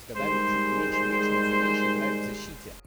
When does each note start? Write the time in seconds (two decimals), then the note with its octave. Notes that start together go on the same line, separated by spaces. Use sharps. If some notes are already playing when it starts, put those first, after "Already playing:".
0.17 D#3 G3 G#3 C5